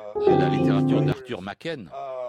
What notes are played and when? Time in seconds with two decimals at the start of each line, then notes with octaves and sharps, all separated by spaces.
0.15 G#4
0.27 D3 F3 C4 G4
0.59 D3 F3 C4
0.90 D3 F3 C4